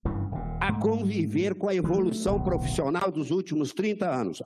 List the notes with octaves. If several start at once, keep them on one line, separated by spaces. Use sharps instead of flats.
F#1 G2 C#3 E3
D#1 A#2
G#2 A3
E3 F3
A3
D1 B1